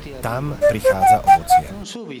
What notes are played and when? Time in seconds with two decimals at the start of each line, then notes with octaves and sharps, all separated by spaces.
0.62 D5
0.84 C5
1.01 G5
1.07 F#5
1.27 G5
1.50 F#5